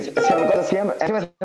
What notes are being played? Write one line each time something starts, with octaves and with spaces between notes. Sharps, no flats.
A#4
G5
E5
D#5